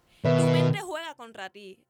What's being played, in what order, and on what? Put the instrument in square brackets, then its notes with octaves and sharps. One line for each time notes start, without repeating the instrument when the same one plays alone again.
[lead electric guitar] B2 [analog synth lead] D#3 [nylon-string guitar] B4 E5